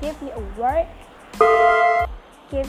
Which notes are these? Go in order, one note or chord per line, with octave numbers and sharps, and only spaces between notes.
A4 E5 F5 C6